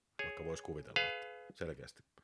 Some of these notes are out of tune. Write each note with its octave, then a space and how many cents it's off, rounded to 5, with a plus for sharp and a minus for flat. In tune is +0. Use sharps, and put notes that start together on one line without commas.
G#4 +0 C#5 +0
G#4 +35 B4 +25 F5 +0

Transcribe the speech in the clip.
vaikka voisi kuvitella, että selkeästi